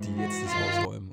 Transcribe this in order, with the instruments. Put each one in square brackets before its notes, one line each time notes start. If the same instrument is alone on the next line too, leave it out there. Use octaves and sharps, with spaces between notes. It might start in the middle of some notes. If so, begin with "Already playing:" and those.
Already playing: [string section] G#2 E3
F#4
G2 D#3 F4